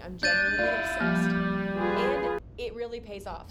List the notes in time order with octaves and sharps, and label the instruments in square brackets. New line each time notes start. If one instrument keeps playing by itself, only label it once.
[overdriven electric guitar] D4 [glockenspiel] G6 A6 D#7
[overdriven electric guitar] E4 F4 [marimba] D5
[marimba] F3 A#3 F6 [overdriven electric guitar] G3
[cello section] F4 G#4 B4